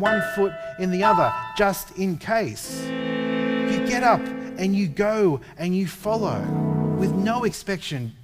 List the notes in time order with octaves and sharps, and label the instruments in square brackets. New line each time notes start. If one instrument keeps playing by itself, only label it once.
[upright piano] E5 F#6 A6
A5 B5 E6
[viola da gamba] E3 A3 C4
[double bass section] F#2 D#3 A3 B3